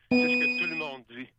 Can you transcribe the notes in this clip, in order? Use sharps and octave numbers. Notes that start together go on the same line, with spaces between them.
B3 D#7